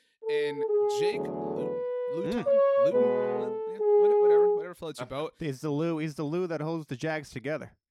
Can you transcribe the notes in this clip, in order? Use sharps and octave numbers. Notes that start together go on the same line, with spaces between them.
A4
G#4
E2 D3 F#3 A3 G#4
B4
C#5
B2 G#3 B3 B4
A4
G#4